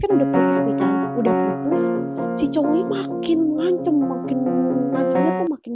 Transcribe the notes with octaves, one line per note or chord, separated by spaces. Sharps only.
C#3
F#3 C#4 F#4
C#3
F#3 C#4 F#4
C#3
F#3 C#4 F#4
C#3
F3 A#3 F4
C#3
F3 A#3 F4
C#3
F3 A#3 F4
C#3
F3 A#3 F4
C#3
F3 C4
C#3
F3 C4
C#3
F3 C4
C#3
F3 C4
F#3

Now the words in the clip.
kan udah putus nih kan udah putus si cowoknya makin ngancem makin ngancemnya tuh makin